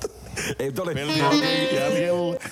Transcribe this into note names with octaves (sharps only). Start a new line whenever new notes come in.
D#4
C#3
D4
C4